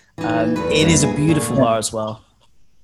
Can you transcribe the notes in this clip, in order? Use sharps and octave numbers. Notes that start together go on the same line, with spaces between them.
E3 D#4
E2 A3 B4
F2 G3 A#3 D4 E4
G#4
A#2 A3 A#3